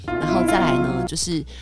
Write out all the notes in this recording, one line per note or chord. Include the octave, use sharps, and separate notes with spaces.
B2 F4
E4
B2
F4
F#3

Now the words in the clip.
然后再来呢，就是